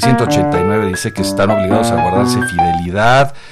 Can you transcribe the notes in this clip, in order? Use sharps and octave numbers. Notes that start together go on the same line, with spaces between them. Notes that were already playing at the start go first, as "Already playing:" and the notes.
A#3
D3
A4
G#6
G2
E5
A#2
G#5
B2
G6
G5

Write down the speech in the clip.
189 dice que están obligados a guardarse fidelidad,